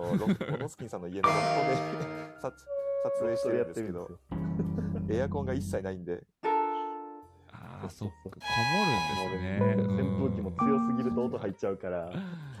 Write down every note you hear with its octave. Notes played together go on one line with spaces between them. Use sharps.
D#2 A3 D#4 F5 D6
C#5
F#1 E3 G3 C#4
D4 F4 A4 A#4
G#5 B5
A2 G3 B4
A#3 G5 D6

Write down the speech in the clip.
ノスキンさんのロフモノスキンさんの家のロフトで撮撮影してるんですけど、エアコンが一切ないんで、ああ、そっか、こもるんですこもるんね。扇風機も強すぎると音入っちゃうから、うん